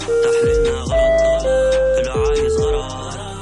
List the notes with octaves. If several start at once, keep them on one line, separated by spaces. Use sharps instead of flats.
A#4
E5
C5
A4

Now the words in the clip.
تحليلنا غلط. كله عايز غلط